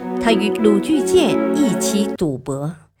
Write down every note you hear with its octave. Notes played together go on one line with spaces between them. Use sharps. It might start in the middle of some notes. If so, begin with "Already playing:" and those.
Already playing: F#3 B3
E4
E4
F#3 A3 C#4 F#4
E4
F#4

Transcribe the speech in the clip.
他与鲁巨荐一起赌博，